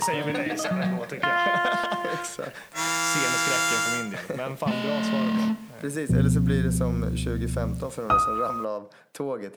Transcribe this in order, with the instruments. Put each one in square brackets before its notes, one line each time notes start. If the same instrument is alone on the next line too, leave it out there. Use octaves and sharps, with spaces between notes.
[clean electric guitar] A#5
D3
D4
D#4
D#5
F#3
F#3
[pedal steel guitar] F4
[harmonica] E3 F5
[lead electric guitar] A3 D#5
[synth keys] C#2 B2 F3
[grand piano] D#6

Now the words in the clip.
säger vi nej sen ändå tycker jag. Exakt. Scenskräcken för min del. Men fan bra svar ändå. Precis, eller så blir det som 2015 för några som ramlade av tåget.